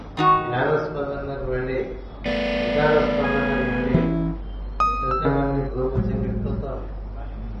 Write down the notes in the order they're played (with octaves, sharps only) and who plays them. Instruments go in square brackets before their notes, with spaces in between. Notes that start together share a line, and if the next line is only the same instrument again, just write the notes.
[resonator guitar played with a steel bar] D#3 D#4 F#4
[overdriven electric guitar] A3 B3 [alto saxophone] D5
[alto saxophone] G#5
[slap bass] E3 C#4 [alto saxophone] E4
[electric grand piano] D#6
E6
C#3
[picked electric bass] B1 A2 F#3 G#3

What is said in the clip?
ధ్యాన స్పందనలోకి వెళ్ళి ఉదాహరణ స్పందనలోకి వెళ్ళి వెళ్తే మనకి భూమత్యం ఎక్కుతాం